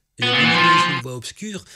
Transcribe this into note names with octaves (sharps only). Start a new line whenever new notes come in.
B3
A#2
E3
F3